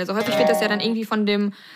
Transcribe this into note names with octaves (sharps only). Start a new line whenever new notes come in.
G#3
C#3
G3
F#3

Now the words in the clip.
Also häufig wird das ja dann irgendwie von dem